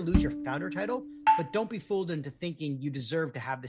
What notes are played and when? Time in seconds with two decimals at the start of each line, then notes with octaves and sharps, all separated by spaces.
0.14 D4
1.27 A5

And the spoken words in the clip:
lose your founder title, but don't be fooled into thinking you deserve to have the